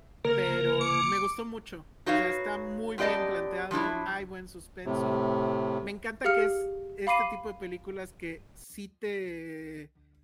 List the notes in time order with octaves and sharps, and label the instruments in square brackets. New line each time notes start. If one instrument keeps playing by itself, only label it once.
[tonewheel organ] C#3 A#3 [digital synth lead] A#4
[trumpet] D6 [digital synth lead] C#7
[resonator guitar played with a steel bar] D#4 F#4 B4 C#5 F5
F#2 B3 G4 D5 D#5 A5
F3 F#3 D4 E4
[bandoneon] A2 C3
[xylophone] G4 G#4 F5 F6 C#7
F5 B5 D6 C7 D#7